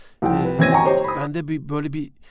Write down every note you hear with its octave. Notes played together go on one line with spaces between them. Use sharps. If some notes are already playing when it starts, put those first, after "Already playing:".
C2 F3 F4 G5
B4
E3 C4 C#4 G#6 A#6 D#7
D#5 G5 G#5 A#5 C#6
G4 C5 C#5
B5 D#6